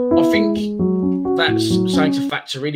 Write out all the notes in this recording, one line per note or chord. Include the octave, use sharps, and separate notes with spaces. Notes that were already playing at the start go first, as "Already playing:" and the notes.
Already playing: B3
E4
G#3
G#3
F#3
C#4
F#4
A2
F#3
C#4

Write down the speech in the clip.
I think that's something to factor in.